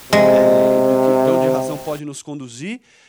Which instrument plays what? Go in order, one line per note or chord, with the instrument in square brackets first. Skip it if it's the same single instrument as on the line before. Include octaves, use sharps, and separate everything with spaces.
[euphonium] C3 [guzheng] G#3